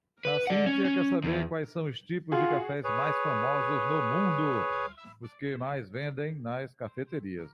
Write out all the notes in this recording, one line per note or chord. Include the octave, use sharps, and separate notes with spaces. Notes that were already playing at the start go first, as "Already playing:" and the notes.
B4
D5 F#5
C#4
C#4
E2
F4 F#4 G#4
G#4 B4 C#5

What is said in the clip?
A Cíntia quer saber quais são os tipos de cafés mais famosos no mundo, os que mais vendem nas cafeterias.